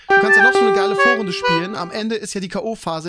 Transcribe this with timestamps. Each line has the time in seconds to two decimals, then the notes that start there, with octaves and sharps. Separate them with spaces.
0.10 G4 G5
0.28 A5
0.40 G5
0.55 G4
0.99 C#5
1.44 B4